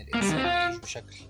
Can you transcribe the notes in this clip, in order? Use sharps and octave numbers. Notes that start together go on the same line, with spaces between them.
A#3
G3
D#3
C4
F4